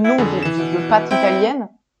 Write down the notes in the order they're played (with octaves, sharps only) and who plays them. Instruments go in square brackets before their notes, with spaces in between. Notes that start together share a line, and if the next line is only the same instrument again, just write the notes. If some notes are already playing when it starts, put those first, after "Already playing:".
[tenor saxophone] E4
[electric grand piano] F2 D3 [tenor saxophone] G#4
[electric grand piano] E3 E7
[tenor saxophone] B2
[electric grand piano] C4 G5 [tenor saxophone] E4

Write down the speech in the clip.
nom de, du, de pâte italienne.